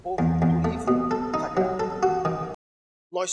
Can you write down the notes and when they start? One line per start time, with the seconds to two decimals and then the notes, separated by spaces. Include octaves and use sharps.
0.18 E2
0.42 E2
0.65 A3
0.88 B2
1.11 A4
1.34 D#4
1.57 F#3
1.80 A4
2.03 F#4
2.25 D#3